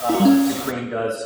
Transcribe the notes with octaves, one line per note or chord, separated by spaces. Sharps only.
E4
F#4
G3
C#4